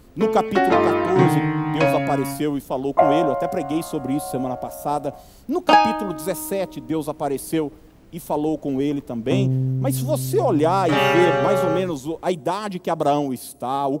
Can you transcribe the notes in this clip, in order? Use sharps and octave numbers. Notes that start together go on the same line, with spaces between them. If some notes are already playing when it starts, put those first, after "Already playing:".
A3
C#4 F#4
G2 A3 D#4 F4 G4
D3 D#3
C#3 C#5 D#7
C#5 D#5 F5 F#5 A5 C6
D#4 G#5
C3
C#3 G3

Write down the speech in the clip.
No capítulo 14, Deus apareceu e falou com ele. Eu até preguei sobre isso semana passada. No capítulo 17, Deus apareceu e falou com ele também. Mas se você olhar e ver mais ou menos a idade que Abraão está, o